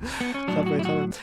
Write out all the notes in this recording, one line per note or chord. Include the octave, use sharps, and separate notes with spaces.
B3
C#4
A2 F#3 D4
F#4
E4
F#4